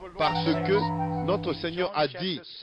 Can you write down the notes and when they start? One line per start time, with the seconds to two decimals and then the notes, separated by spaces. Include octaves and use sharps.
0.20 G5
0.26 G2 E3 A#5
0.35 F#5
0.44 C#5
0.53 E5
0.62 F#5
0.74 B5
0.81 A#5
0.98 G5
1.16 F#5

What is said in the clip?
parce que notre Seigneur a dit